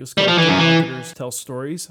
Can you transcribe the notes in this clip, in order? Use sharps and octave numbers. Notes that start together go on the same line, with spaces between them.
G3
F3
E3
F#2
E3